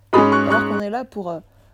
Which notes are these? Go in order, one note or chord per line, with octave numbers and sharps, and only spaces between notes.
G#2 G#3 C#4 B5 D#6
C#6 F#6
C#6 F#6